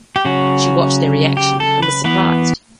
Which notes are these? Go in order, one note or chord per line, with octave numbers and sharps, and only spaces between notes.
G4
C#3 F#3 C#4 F#4
G4
A4
B4
E3 B3 B4